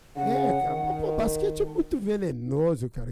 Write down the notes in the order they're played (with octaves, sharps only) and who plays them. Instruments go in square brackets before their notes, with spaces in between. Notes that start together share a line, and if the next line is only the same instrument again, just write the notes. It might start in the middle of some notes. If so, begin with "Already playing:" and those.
[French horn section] C#3 [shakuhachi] F#5
[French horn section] D#3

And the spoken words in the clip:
É, cara, pô, basquete é muito venenoso, cara.